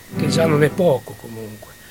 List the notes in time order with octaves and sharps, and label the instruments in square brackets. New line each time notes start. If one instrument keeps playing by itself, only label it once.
[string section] G#2 C3 E3 F#3 G3 B3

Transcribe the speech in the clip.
che già non è poco.